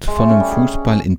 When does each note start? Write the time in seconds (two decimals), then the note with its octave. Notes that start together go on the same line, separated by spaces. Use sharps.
0.07 G#3
0.18 A3
0.29 C#4
0.40 G3
0.51 G#4